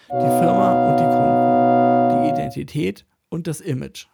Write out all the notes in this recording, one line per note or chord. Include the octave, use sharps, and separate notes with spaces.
B2 B3 D#4 C#5 F5